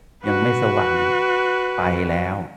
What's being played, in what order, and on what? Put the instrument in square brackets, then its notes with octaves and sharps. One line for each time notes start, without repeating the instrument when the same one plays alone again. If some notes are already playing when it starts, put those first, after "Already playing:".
[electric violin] F#4 B4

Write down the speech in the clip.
ยังไม่สว่างไปแล้ว